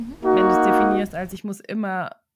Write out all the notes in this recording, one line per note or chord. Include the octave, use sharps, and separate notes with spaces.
A#3 D#4 F#4